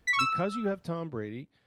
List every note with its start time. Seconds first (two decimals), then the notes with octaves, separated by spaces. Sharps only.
0.07 B6
0.13 C#6
0.19 E6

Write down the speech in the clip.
Because you have Tom Brady